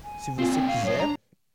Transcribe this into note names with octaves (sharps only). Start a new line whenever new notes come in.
G#5
C4 D4 F4
G5
G#3 F5
F#2 C5 C#5
D4 A#5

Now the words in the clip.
se você quiser.